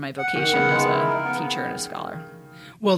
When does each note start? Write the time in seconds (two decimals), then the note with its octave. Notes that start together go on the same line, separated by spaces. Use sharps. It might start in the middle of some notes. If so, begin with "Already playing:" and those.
0.18 F#5
0.36 D#3 F#5
0.52 C#3 B3
0.70 D#3 G#3
0.89 E4
1.06 A#4
1.24 B3
1.41 B3